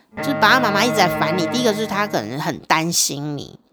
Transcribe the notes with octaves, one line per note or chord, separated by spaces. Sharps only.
A2 D#3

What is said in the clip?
就是爸爸妈妈一直在烦你，第一个是他可能很担心你。